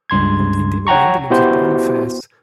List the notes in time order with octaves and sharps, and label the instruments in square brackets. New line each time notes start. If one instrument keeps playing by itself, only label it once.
[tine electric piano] C#2 G2 C6 G#6
C#5 F#5 G5 A#5 C#6
B3 E4 F#4 G4 C5